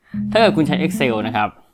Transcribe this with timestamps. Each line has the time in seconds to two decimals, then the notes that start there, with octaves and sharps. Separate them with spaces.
0.14 E2 B2 G#3
0.41 G#3
0.63 G#3
0.66 F#3
0.94 A3
1.09 A3
1.20 B3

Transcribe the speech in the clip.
ถ้าเกิดคุณใช้ Excel นะครับ